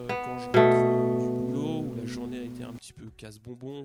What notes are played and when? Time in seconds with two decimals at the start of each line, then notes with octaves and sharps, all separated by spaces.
0.09 B3
0.54 B2 A3